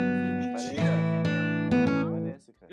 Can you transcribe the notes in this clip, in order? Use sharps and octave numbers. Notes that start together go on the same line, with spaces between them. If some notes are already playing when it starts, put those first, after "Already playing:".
Already playing: G2 D3 F#3 B3
A2 E3 E4
D4
B3
C#4